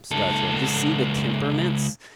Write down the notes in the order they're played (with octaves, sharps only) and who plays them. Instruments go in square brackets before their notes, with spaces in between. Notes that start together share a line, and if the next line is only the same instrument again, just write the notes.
[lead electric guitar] C#2 A4